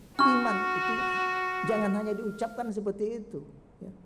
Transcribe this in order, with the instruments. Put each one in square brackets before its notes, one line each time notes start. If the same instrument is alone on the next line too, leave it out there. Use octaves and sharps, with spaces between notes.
[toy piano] D4 C#6 [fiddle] F#4 [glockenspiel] F6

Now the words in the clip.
iman itu jangan hanya diucapkan seperti itu.